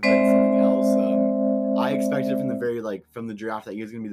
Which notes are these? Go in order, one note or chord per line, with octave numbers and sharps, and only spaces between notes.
G#3 C4 C5 D5 E5